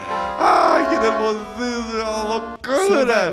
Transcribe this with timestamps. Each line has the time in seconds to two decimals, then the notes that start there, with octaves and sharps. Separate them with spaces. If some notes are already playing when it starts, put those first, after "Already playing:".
Already playing: G3 C4 F4
0.09 A4
0.27 G#4
0.38 F#4
0.44 G4
0.62 A3 C#4 F4 F#4
1.33 B3 E4
2.03 A#3 D4 F4